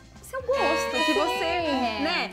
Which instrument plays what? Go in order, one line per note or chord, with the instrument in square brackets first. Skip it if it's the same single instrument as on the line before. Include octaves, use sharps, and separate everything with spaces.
[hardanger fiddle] A#3 C#5
D#5 B5
B4
E4